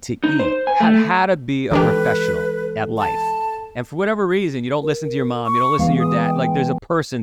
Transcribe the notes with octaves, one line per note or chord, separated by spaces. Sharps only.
D#4
C5
G#5
A3
D#3 E3 G#3 D4 G4 A4 B4
A5
A#4
C#6
E3 G#3 B3 F5
D#6
G5